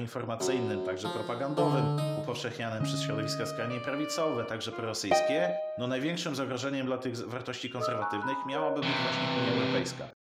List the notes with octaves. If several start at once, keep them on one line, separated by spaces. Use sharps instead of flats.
F#2
F3
D3
D#4
D3 C#4 D#5
D5
F4
D#5 G5
F7
A4 D#5 D#6 E6
G#5 A#5 C#6 F#6
A#5 B5 F#6
A#4 C#5 D#5
C3 E3